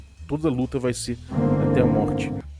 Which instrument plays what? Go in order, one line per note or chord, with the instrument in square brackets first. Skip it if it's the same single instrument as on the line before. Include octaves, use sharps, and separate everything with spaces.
[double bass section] G1 E2 G#2 D3 A#3 C4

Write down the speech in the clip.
toda luta vai ser até a morte.